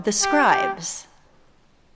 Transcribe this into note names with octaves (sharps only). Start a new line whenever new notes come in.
G4
G4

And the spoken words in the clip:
The scribes.